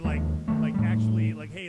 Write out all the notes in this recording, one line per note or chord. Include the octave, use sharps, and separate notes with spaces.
D#2 F3 G#3 A#3
D#3 F3 A3
A2 G3